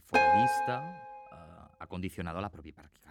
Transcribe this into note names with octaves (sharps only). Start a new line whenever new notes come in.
C5 G#5